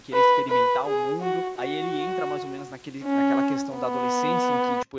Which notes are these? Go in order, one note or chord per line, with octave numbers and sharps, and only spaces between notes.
B4
B4
G#4
F#4
F#4
C#4
B3